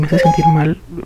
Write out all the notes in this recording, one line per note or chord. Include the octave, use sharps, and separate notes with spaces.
C#5
C5
G#5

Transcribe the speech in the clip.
me hace sentir mal.